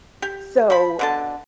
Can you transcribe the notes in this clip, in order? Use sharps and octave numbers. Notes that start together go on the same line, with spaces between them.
G4
F3 B5
B2 D3 A5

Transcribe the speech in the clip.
So,